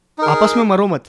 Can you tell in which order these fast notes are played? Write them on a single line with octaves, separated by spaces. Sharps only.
D#4 A#4 G#4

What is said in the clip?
आपस में मरो मत।